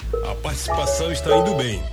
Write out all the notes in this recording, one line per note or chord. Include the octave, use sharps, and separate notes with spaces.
A#4
E5 G#5 D6
C#5
A4 A#4 C#5 G5 A5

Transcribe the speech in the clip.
A participação está indo bem.